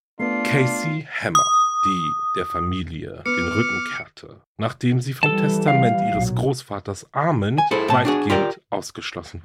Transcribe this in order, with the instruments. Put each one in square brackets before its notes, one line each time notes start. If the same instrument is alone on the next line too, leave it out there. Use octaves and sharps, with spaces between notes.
[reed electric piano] A3 B3 [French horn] D4 [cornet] F4 [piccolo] C7
[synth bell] D#6
[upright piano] B3 [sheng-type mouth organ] D6 F6 [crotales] C#7
[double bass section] E3 G3 [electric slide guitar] A4 A5
[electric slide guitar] F5
[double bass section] B1 A#2 F#3
[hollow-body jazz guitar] G#5
E4 G#4 A4 C5
A2 A5
D4 F#4 G#4
F4 G4 A#4 D5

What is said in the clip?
Casey Hammer, die der Familie den Rücken kehrte, nachdem sie vom Testament ihres Großvaters Armand weitgehend ausgeschlossen